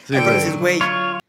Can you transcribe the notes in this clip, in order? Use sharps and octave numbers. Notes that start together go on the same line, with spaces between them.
D3 G5
F#3
F4 C#5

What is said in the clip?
Sí, cuando dices, güey,